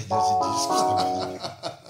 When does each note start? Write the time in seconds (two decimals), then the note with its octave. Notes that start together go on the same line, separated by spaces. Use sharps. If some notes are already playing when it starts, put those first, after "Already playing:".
0.10 F#3 F#4 A4
0.40 C#3 E4 G#4
0.69 F#2 D#4 F#4
0.98 F#2